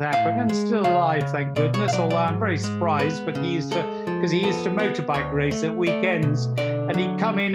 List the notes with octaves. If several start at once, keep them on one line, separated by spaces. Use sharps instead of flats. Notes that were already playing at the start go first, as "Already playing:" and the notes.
A2 F5
G#3
C#3 F5
C#3
B2 D5
C#5
F5
F#3 D5
D5
G#2
G#3
B3 B4
C#3
G#3 A4
F3
B3 A4
B3
D2 C#5
A3
A3 D5
B2
D3 D5
F#3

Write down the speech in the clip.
African, still alive, thank goodness. Although I'm very surprised, but he used to because he used to motorbike race at weekends, and he'd come in